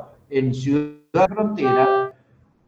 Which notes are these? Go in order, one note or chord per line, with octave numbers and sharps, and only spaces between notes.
G4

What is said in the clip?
en Ciudad Frontera,